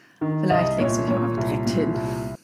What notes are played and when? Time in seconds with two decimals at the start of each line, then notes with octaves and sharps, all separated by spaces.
0.21 D#3
0.50 C2 D#5
0.79 A#2 C#5
1.07 A#2 C#5
1.37 C2
1.65 A#2
1.94 C2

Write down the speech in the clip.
Vielleicht legst du dich auch einfach direkt hin.